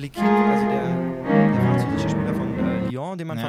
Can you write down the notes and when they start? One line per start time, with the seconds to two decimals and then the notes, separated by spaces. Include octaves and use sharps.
0.16 G#3 A3 F4 G#4 A#4
0.78 C3 F3
1.26 D#3 G3 G#3 A#3 C#4 D#4
1.56 F#2 B2 E3 G3 C#4
1.92 E2 A2 D#3 G3
2.56 E2 A2 F#3 C4